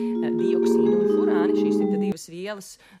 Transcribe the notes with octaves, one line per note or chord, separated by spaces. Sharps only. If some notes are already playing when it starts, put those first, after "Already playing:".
Already playing: A#3 G#4
F4
F4 G4
A#3 G#4
G#3 G#4
G4
D#4
G#4
D#4
G#3
G3